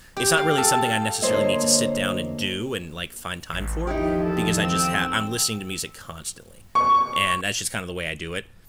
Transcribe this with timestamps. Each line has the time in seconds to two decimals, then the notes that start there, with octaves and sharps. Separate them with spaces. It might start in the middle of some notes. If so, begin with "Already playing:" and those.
0.17 G4
0.37 F5
0.58 A4
1.22 D2 A3 A#3 C5 C#5 D#5
3.53 A1
3.87 E2 D#3 F3 D#4 E4 G4
4.22 A4
4.61 C4 E6
6.75 C#6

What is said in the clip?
it's not really something I necessarily need to sit down and do and like find time for because I just have I'm listening to music constantly, and that's just kind of the way I do it.